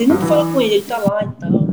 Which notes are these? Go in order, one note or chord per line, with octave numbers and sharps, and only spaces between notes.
G2
F#3
E3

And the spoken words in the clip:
Aí não tu fala com ele, ele tá lá e tal,